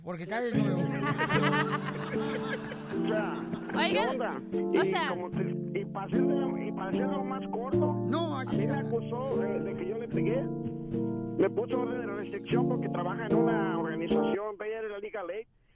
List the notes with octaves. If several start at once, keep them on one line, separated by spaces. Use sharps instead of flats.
C#3 E3 A3 C#4
D3 G3 D4 A4
A3 D4 A4
F3 A#3 E4 G4
G3 A#3 E4 A4
G3 D4 F4 A4
D3 F3 A3
F3 A3 C#4 F4
G3 D4 G4
A#2 G3 D4 F4
D3 A3 D4
A3 D4 G4 A#4
D3 F3 A#3 E4 A#4
A#2 G3 A#3 E4 A#4
A3 C#4 F4 A#4
D3 F3 A#3 C#4 F4
E3 A3 E4 G4 A#4
A3 D4 G4 A#4